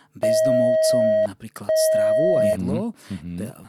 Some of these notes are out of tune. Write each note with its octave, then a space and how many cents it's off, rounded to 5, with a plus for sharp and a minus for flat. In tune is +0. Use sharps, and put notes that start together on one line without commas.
D#5 +35
D#5 +30